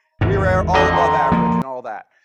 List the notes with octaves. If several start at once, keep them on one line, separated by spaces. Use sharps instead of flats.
G#1 E2 G#2
F2 D3 D#5
G5 A#5 C6
F3 A#3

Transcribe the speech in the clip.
we were all above average and all that.